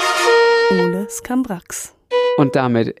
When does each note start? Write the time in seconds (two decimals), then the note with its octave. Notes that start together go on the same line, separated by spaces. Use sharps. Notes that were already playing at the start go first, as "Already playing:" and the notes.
0.24 A#4
2.12 B4